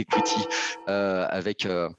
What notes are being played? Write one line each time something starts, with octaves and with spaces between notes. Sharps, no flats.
E4 B4 A5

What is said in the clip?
equity euh, avec